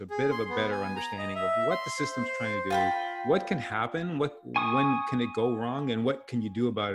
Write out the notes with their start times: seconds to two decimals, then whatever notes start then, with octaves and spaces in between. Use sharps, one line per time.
0.10 G#4
0.31 C6
0.49 B3
0.72 G#5
0.96 A#5
1.18 D#5
1.35 E5
1.70 C6
1.98 C5
2.27 C5
2.70 F4 G5 B5
4.56 G#5 C#6 D#6